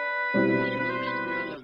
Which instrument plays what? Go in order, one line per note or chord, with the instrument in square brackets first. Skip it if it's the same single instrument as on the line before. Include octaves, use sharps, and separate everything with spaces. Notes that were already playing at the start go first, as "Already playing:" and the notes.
Already playing: [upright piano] D4 [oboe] B4
[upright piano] B2 G3 C4 E4 G4
[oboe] B4
C5
B4
B4